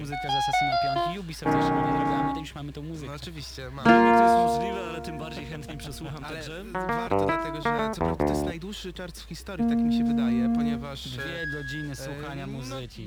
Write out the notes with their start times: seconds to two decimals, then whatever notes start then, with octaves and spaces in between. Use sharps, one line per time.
0.12 F#5
0.29 G#5
0.54 F#5
0.72 F5
0.96 F4
1.46 B1 D#3 C#4
3.85 A#3 F4
6.75 F#3
6.89 A#3
7.11 G2
7.29 E4
7.65 A#3
7.79 A3
8.01 E2
8.20 D2
9.59 A#3
11.19 G#6